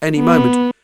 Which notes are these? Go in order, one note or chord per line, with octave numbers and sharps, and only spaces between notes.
B3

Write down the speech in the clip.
any moment,